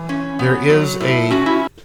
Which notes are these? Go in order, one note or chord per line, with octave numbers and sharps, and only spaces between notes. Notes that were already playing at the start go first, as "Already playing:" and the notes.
Already playing: E3
C#4
B3
F#3
A2
C#4 F#4
E4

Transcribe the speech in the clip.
there is a